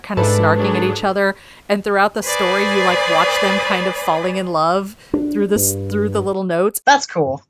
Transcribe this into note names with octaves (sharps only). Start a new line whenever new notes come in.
G#2 D4 E4 A4 B4
F#3 D4 G#4
B4 C5 D5 G#5 D#6
D4
G2